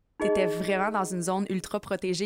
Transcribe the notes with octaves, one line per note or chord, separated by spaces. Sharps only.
D#4 G#4 D#5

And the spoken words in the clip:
tu étais vraiment dans une zone ultra protégée.